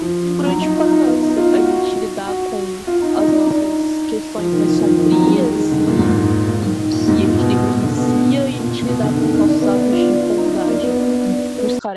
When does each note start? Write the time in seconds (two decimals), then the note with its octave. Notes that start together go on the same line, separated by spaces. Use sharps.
0.01 F3
0.46 F#3
0.61 D#4
0.77 F4
0.92 D#4
1.07 B3
1.22 D#4
1.37 F4
1.52 F#4
1.66 F#4
2.27 F#4
2.87 F4
3.02 D#4
3.17 D#4
3.31 D4
3.47 D#4
4.37 F3
4.52 D#3
4.67 D#3
4.77 F3
4.82 D#3
4.97 D#3
5.12 F#3
5.27 G#3
5.42 D#3
5.57 D#3
5.71 D3
5.87 A#2
5.98 G#2
6.10 A#2
6.48 A#2
6.62 D#3
6.77 D#3
6.92 A#2
7.08 G#2
7.22 A#2
7.38 B2
7.52 B2
7.68 A#2
7.83 D3
7.97 B2
8.58 A#2
8.81 A#2
8.87 B2
9.03 D3
9.17 D#3
9.33 D#3
9.48 D4
9.62 B3
9.78 D4
9.92 F4
10.22 F4
10.38 D#4
10.53 D4
10.68 A#3
10.83 B3
10.98 D4
11.58 B3